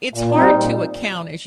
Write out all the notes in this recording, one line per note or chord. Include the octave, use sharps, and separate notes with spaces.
A#2
G3 C4 D#4
A#2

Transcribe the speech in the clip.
it's hard to account, as